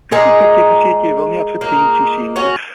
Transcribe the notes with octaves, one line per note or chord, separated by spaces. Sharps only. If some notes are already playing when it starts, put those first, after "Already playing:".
A#2 G#3 D#4 G#4
A#3 D#4
C#4 F#4